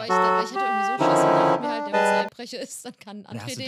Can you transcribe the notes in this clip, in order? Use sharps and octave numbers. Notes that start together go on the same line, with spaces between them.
F#3 F#4 A4
G4
D3 D#3 F3 C#4 D#4 E4
D4
G3 G#4 B4 D#5 A5